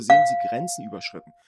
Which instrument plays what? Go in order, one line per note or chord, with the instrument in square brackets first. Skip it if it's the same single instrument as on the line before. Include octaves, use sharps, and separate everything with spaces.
[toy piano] F5